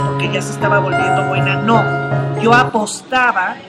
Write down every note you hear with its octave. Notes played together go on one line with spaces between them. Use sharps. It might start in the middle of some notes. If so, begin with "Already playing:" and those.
Already playing: C#3 B5
G#3
C#3 A#5
F5
C#3 F#5
C#3 F5
C#3 F5
C#3 D#5
G#4
C#3